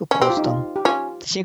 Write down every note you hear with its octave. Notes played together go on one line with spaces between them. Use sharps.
C#4
C4 G4
F4
D#4
F4
G4
C#4 F4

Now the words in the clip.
и просто. Точнее,